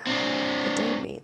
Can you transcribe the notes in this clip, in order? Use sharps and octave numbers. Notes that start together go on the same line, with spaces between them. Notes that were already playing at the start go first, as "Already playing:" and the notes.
C4 D4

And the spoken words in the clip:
good day, mate.